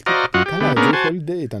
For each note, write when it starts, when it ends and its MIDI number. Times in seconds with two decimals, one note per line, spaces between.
0.06 0.26 66
0.06 0.26 72
0.06 0.26 74
0.06 0.26 75
0.06 0.26 77
0.06 0.26 82
0.34 0.43 42
0.34 0.43 65
0.34 0.43 66
0.34 0.43 75
0.34 0.43 78
0.46 0.60 67
0.60 0.73 50
0.60 0.73 59
0.60 0.73 67
0.77 0.91 58
0.77 0.91 59
0.77 0.91 61
0.77 0.91 62
0.77 0.91 68
0.77 0.91 70
0.93 1.08 66
0.93 1.08 72
0.93 1.08 80
0.93 1.08 81